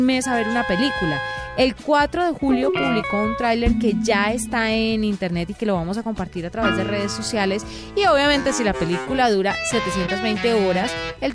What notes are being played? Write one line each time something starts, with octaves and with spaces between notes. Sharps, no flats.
C5 G#5
C4 G4 F5
F#4 G4
E3 F5
C#5
A3 B3
A2 D#6 F6 G#6 D7 F7
F2
G#2
C3
C3
C#3
E5
D2 C5
F#4
F#3
B4 E5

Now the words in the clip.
mes a ver una película. El 4 de julio publicó un tráiler que ya está en internet y que lo vamos a compartir a través de redes sociales. Y obviamente si la película dura 720 horas, el